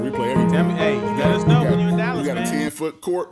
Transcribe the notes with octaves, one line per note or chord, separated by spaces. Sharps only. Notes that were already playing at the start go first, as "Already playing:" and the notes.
Already playing: G#3
A#4
F3 G#3
F4
G#3
A#4
F3 G#3
D#3 F4
F3 G#4
F4
F3
A#3